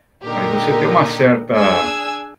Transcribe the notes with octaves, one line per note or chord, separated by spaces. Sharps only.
A#2 D3 D#4 G4 A#4
D4 G#4 G#5 E6 G#6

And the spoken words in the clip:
Aí você tem uma certa